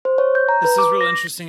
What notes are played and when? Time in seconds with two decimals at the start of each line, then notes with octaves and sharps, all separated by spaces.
0.05 C5
0.18 C#5
0.35 G6
0.49 A#5
0.65 B4
0.78 D6
1.01 A#6